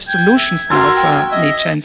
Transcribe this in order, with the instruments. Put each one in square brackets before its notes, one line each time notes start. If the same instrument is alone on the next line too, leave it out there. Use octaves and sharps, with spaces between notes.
[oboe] G5 [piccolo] G#6
[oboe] E5
[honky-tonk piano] F#4 E6 A6 [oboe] A#4 [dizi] C6
[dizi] G5
[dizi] D#5 [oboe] E5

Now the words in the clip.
solutions now for nature and